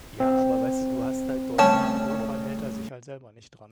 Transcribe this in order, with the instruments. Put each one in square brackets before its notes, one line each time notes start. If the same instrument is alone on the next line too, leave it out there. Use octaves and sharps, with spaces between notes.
[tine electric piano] C4
[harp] C#3 G3 A3 [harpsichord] C#4 [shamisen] G5 A5